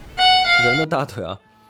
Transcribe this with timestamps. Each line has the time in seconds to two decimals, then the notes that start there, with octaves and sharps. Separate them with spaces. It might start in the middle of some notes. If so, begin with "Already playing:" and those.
0.18 F#5
0.46 F5